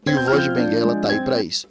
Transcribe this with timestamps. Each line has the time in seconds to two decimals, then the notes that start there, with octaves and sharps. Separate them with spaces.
0.07 C4 G#6
0.17 G6
0.28 F3 F6
0.38 G6
0.58 D4
0.84 G#3
1.09 C4 G#6